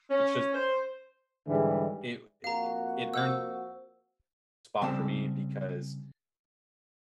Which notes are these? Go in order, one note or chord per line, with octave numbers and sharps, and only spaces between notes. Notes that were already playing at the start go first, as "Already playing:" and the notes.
C#4
C5
G#2 D3 E3 G3 G#3
F2 A#3 F#4 F5 A#5
C5 F#5 E6
C#3 G3 C4 C5 G5 A5